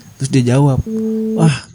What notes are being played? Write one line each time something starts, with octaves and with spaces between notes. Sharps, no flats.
A3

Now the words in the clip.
Terus dia jawab wah